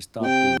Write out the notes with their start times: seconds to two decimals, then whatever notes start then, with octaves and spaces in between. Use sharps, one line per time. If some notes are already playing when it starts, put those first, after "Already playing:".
0.20 A#2
0.25 C3 G5